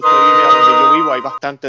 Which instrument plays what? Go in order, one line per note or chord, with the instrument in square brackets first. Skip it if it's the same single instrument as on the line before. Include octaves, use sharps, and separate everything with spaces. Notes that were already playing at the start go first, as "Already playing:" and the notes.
[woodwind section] D#4 A#4 B4 A#5 C6 D#6